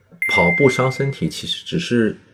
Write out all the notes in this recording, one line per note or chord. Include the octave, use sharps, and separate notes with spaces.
C7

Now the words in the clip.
跑步伤身体，其实只是